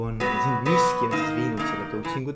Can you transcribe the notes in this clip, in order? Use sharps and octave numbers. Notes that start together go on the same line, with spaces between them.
F#3 B3 F#4 B4
F#3 B3 F#4 B4
D#3 A#3 D#4
D#3 A#3 D#4
E3